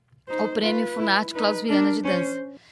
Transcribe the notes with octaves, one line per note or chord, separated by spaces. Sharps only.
D#4 C5
F4 B4
E4
D#4 B4
D4 A#4
C#4 C5